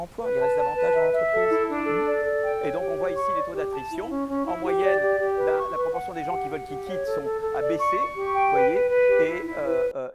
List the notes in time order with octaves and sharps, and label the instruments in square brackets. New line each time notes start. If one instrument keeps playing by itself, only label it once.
[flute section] B4
A5
A5
B4
E5
E5
A4
E4
D4
A4
D5
A4
G5
C#5
G4
C#5
C#6
D5
G4
A5
E4
C#4
C#4
E4
G4
D5
G4
G4
B4
C#6
B4
F#5
F#5
G4
F#5
G4
C#5
A4
A4
A4
D5
C#6
C#6
G4
G5
B4
B4
B4
G4
E4
E4
B4